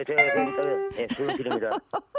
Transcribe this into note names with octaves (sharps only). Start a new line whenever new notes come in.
F5
C#5
C4
G4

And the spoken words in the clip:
제가 팬, 어, 예, 조용필입니다.